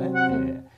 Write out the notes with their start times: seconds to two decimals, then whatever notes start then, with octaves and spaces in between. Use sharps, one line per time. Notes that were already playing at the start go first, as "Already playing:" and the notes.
Already playing: C3 F#3 C4
0.15 F#5